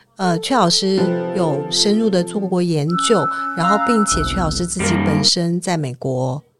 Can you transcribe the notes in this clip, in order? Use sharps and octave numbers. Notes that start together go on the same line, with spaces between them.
A4
C3 F3 B4
C#4 E6 F#6
F5 A#5
G1 C2
F#2 D#3 G3 A#3 A#4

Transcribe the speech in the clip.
呃，阙老师有深入的做过研究，然后并且阙老师自己本身在美国。